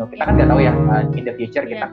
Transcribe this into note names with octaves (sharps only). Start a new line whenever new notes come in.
C#2 B2 D#3
D#2 C#3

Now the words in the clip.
know. Kita kan nggak tahu ya uh, in the future kita yeah.